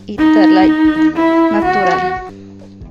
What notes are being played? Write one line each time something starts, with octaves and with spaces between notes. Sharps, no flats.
D#4
E4
F#4